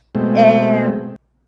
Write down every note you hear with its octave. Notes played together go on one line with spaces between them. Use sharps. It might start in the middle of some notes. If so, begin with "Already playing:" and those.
B2 G#3 A3 C4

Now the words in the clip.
É